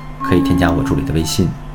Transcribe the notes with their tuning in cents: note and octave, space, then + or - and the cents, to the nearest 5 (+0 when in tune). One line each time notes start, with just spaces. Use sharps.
C#4 -25 C#6 -40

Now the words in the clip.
可以添加我助理的微信，